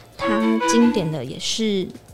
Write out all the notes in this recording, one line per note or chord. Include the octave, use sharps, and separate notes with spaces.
E4 C#5
E4
E4 B4
D4